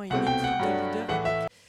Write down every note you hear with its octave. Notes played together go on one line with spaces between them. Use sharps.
C2 B2 A3 C4 F#5
G5
F#5
G2 F#3 A3 D4
A2 E3 A3 E4 F#5
E5